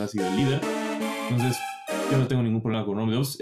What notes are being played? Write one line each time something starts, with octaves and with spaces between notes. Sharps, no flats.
F#4 A#4
A3 D4 D#4 A4 E5
A3 C#4 C6 D6
G5 G#5 E6
G3 A#3 C#4 D#4 D#5 D#6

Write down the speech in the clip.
ha sido el líder. Entonces, yo no tengo ningún problema con Romy Dobbs.